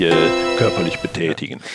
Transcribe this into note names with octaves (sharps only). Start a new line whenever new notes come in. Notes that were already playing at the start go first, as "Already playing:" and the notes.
C4 F4 B4 E5 E6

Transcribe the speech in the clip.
äh, körperlich betätigen.